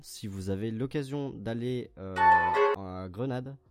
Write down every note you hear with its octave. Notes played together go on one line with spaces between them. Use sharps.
F#4 A5
B4 C5
C#4 G#4 C5 F#5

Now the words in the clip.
Si vous avez l'occasion d'aller euh, à Grenade,